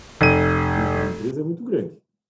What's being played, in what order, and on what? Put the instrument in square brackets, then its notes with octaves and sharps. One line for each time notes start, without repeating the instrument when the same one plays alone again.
[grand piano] F1 D#7